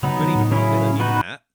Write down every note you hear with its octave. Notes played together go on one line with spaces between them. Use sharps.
C#3 F#3 B3 D#4
D#3
A2
C#3 F#3 C#4 E4
B3 D#4 F#4 B4